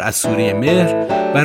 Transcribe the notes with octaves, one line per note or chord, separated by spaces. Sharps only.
G2 E3 G3
A2 E3 A3
F#3 A3 D4 G4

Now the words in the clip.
از سوره مهر و